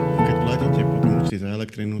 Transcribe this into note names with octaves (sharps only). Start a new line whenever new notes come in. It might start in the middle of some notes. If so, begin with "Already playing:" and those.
Already playing: E2 C#3 E3 A4 B4
E2 A4
C#3 E3
E2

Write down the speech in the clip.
No keď platíte potom účty za elektrínu...